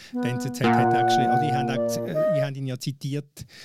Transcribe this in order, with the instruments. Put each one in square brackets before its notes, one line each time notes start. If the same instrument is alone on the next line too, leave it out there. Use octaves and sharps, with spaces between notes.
[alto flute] B3
[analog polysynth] A#2 [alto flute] F#5
[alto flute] D5
D#5